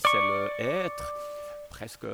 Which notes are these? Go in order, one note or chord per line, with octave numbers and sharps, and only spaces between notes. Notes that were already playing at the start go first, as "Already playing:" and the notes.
D5 C#6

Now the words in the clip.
c'est le hêtre presque,